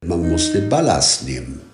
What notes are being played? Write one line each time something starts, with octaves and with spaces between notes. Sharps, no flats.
D#4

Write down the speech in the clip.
Man musste Ballast nehmen.